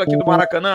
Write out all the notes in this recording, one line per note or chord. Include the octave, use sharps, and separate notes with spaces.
D3 E5
E3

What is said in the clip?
aqui do Maracanã